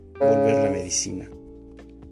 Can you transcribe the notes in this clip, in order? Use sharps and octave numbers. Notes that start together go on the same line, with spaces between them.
C#3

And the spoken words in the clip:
volver la medicina.